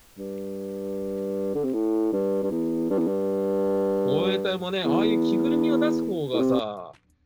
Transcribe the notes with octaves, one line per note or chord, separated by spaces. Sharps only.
G2
D3
C3
A2
G2
G2
E2
G2
E2
G2
E2
A2
C3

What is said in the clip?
防衛隊もね、ああいう着ぐるみを出す方がさ、